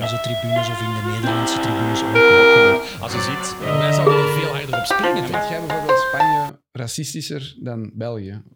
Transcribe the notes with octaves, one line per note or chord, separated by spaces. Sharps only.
E5
F4
C4 E4
A#4
F#3 C4 D5
D3 D#5 E5 A#5
G#4 A#4 A5 B5
F5
G4
F3
G#3
G#3
C5
A5